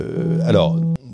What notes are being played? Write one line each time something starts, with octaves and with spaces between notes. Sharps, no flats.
E3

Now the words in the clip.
alors